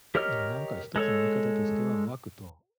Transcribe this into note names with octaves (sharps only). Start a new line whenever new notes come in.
G4 A#4 C#5 D#5 F6
G#3 A4 C#5